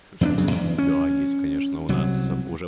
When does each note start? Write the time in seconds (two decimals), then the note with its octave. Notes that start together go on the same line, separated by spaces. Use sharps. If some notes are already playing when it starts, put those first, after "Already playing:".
0.21 E2 B3 D4
0.38 B1 F#2 C#3
0.51 E2
0.78 C#4
1.89 C2 F#3